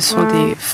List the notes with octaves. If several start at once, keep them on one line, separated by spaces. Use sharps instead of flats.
A3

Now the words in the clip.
sont des